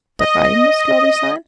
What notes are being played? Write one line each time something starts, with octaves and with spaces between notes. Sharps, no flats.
D#5